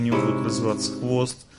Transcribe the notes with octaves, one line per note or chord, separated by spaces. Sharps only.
G#2 C3 E4 C#5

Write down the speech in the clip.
него будут развиваться, хвост.